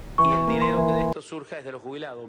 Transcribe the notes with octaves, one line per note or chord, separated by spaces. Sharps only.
E3 C#6
A#3
C6
E3